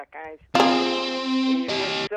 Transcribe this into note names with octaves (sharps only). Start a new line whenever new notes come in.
C4 F4 G#4
G4 D#5